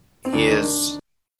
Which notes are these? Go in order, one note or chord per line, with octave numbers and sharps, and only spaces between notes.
C4
D2 D4
D#3